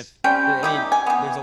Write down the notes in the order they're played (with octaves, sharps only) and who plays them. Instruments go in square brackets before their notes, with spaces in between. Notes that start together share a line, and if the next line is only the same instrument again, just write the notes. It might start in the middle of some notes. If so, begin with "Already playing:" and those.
[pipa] G3 C#4 C5 G5
D#4 E4 G4
G#5
E3 B3